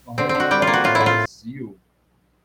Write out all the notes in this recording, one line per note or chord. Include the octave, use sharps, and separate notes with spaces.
D3 C4
C4
D3
F#4
G3 G4
F4
A#3
F#4
A2 F4
E4
A2
F4